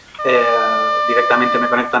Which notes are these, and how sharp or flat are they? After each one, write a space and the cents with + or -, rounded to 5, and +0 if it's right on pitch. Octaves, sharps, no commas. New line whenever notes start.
D5 +30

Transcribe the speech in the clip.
eh, directamente me conecto a